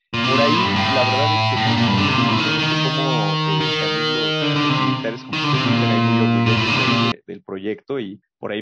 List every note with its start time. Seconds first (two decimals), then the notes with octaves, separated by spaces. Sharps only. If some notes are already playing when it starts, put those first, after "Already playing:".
0.14 A#2
0.24 C3
0.34 A#2
0.54 A2
0.65 G2
0.76 A2
1.57 A2
1.67 A#2
1.77 A#2
1.88 G2
1.97 D3
2.08 C3
2.17 A#2
2.29 A2
2.38 D#3
2.59 D#3
3.61 D#3
4.41 D3
4.56 D3
4.70 C3
5.33 D#3
5.44 D3
5.54 C3
5.65 A#2
6.46 A#2
6.57 A2
6.67 A#2
6.72 D3
6.77 C3
6.87 A#2